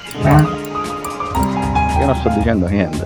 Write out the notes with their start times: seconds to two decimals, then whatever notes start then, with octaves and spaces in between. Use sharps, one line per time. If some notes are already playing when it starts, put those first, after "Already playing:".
0.14 D3 G#3
0.45 D#6
0.75 D#6
0.90 D#6
1.05 D6
1.20 D6
1.35 C3 G3 A#5
1.56 G#5
1.75 G#5
1.96 G5
2.26 F5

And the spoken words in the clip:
eh? Io non sto dicendo niente.